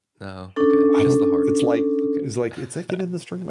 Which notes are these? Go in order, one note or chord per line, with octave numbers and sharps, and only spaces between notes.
C#4 D4 A4